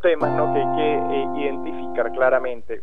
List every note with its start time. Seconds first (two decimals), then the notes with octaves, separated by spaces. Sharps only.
0.20 C3 F4 A5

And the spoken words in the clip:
temas ¿no? que hay que eh, identificar claramente.